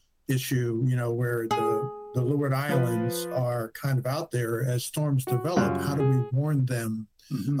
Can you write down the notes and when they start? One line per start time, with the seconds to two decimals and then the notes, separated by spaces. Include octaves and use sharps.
1.51 G#4
2.69 F3 B4
5.27 F#4
5.56 F#2 C#3 G3 F4 F#6
6.00 G#4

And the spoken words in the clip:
issue, you know, where the, the Leeward Islands are kind of out there as storms develop. How do we warn them mm-hmm.